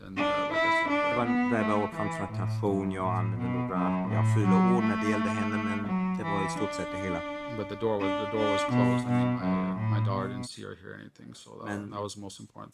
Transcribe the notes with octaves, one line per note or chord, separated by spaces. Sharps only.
D4
E4
D4
B3
A3
E3
A2
F#2
A2
B2
F#2
A2
F#3
A3
F#3
E3
D4
D4
D4
B2
B2
F#2
A2
B2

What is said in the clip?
And uh, like I said, Det uh, var en verbal konfrontation. Jag använde några ja, fula ord när det gällde henne men det var i stort sett det hela. but the door was the door was closed. I mean, my my daughter didn't see or hear anything, so that, Men- that was the most important